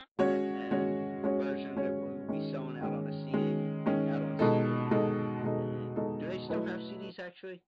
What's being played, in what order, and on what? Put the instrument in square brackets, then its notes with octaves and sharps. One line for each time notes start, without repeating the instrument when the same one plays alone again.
[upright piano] G#3 C#4 F#4 C#5
G#3 C#4 F#4 C#5
G#3 C#4 F#4 C#5
G#3 C#4 F#4 C#5
D#3 G#3 C#4
D#3 G#3 C#4
D#3 G#3 C#4
D#3 G#3 C#4
B2 G#3 D#4 A4
B2 G#3 D#4 A4
B2 G#3 D#4 A4
B2 G#3 D#4 A4
F#3 A3 E4 B4 D#5